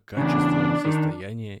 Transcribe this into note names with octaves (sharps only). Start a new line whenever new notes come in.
E2 C#3 D4
D#3